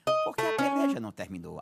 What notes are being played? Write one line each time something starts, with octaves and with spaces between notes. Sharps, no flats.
D#5
A3
C#4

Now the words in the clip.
Porque a peleja não terminou.